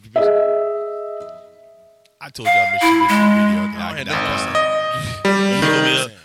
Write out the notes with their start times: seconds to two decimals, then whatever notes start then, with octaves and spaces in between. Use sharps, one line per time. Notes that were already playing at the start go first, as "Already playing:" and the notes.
0.16 G#4 D#5 E5
2.46 F5
2.82 E4
3.09 G#3
4.13 G#1
4.55 D#5
5.25 G3
5.62 D#3